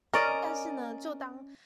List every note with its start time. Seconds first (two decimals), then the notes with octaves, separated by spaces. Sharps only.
0.14 C#4 A#4 D5 D#5